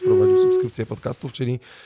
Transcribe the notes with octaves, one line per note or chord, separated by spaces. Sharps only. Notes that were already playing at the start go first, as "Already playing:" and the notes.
F#4